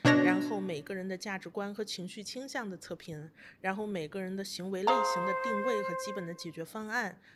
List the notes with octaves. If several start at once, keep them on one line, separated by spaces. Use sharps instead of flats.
B2 D4 C#5 A#6
G#4 C5 F5 A#5